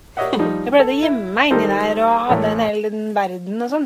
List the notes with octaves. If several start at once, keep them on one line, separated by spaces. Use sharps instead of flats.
G4 A#4 C#5 D#5 E5 F#5
F3 G3 D#4
A4
E4
D#3 G3 D#4 A4 A#4 C5
A1 A2 A3 A#3 A#5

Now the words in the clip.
Jeg pleide å gjemme meg inni der og hadde en hel verden og sånn.